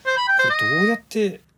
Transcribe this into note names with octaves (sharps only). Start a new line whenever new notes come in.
C5
B5
G5
C5
D#5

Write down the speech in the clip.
これどうやって